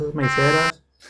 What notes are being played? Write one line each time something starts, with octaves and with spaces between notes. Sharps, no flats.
C4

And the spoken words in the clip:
esas maiceras,